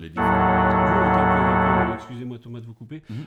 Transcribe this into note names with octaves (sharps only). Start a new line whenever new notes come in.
D#2 A2 F#3 A4 F#5